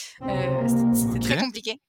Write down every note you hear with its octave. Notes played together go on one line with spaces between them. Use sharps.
C#2 C3 C4
A#3
A#1 G#2